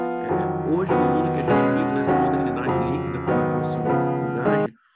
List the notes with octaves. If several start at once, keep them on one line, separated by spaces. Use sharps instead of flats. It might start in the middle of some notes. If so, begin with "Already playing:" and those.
Already playing: F3 B3 F4
F2 D#3 F#3
F2 D#3 F#3 B3
B2 G#3 C#4 G#4 B4
D#2 D#3 F#3 C#4 F#4
F2 C#3 F#3
G#2 D#3 F#3 B3 D#4
C#3 F3 B3
D#3 G#3 D#4 G#4